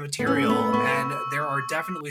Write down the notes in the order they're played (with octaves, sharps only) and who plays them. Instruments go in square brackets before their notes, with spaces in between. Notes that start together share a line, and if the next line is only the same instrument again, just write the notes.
[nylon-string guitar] B3
[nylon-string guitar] C#4 [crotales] E6
[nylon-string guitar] A3
B3
[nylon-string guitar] B3 [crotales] C#6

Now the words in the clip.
material, and there are definitely